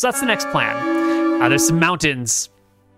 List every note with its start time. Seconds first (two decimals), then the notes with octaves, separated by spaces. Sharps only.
0.13 C#4 D5
0.81 E4